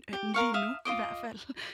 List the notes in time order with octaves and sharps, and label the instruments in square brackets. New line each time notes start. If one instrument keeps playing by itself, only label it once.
[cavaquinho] G4
A#4 F5 C#6
E5 F5 D#6
F4 C5 D#5 D6